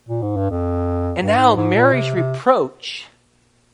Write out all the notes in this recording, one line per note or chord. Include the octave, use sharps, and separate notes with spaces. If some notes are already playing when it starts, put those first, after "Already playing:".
A#2
G#2
G2
F2
G2
G#2
G#2
A#2
C3
C3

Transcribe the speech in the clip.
And now Mary's reproach